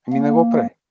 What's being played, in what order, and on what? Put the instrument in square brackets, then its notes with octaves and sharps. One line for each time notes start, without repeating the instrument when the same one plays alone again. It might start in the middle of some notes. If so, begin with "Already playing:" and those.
[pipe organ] A#3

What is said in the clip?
Ми не го прави.